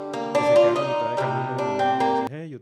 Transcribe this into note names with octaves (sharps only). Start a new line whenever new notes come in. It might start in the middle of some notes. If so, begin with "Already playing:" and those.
Already playing: D3 G3
A#3
D4
F4
D#4
C3 D#3 G3
D4
C4
A#3